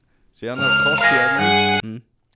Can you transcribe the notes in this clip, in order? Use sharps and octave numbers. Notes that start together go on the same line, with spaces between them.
C#2 G2 F6 F7
A#4 D#5 F5 G#5
G2 G#4 F#5